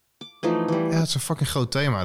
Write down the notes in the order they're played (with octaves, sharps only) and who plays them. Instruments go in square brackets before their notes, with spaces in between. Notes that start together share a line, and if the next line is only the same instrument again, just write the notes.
[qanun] D6
E3 F3 A3 D#4
E3 G3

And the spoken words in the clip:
Ja, het is een fucking groot thema.